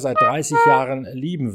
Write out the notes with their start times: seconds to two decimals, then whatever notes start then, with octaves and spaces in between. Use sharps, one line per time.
0.16 D#5
0.53 A#4